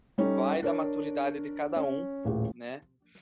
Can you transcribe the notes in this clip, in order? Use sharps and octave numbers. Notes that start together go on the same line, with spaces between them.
G3 C#4 D#4 A4
D4 A#4 C#5
C#4
D#1 A1 G#4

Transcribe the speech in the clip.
vai da maturidade de cada um, né?